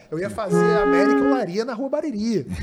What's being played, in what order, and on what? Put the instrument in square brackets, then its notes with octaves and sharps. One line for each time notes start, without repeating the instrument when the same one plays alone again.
[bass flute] F3 [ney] G#4
[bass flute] C#4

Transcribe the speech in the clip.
Eu ia fazer América e Olaria na Rua Bariri.